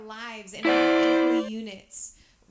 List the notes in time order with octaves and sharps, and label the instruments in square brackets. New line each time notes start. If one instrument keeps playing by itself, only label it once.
[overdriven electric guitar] E4 F#5 [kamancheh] C5 D5